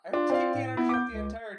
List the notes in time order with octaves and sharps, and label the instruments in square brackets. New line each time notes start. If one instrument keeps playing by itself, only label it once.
[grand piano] D4 [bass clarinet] F4
[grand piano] C4 D5 F5
[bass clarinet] A2
[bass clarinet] B3 [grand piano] E4
[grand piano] D6 G6
[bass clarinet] C#2